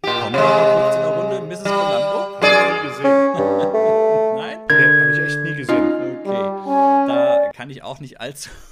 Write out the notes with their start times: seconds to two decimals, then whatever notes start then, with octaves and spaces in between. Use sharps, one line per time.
0.04 A#2 G4
0.34 C3 G#3
1.65 G3
2.42 F#2 G#4 D5
3.04 C#4
3.38 G2
3.73 A3
4.70 D3 A#4 G#6
5.69 C#4 D#4 F4
6.25 G3
6.67 C#4 G#5
7.13 D5